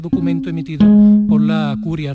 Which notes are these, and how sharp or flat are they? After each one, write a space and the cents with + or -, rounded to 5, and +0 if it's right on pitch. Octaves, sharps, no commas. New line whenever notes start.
C4 +45
G#3 +5
G#3 +45